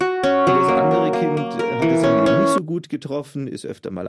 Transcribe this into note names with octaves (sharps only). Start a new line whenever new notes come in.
F#4
C#4
F#3
A#3
A#4
A#3
A#3
A#4
E3
C#4
C#4